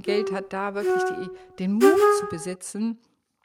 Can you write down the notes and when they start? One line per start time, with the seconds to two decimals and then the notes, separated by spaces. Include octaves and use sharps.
0.06 F#4
0.15 G4
0.82 F#4
1.81 G4
1.98 G#4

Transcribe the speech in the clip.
dem Geld hat, da wirklich die, den Mut zu besitzen,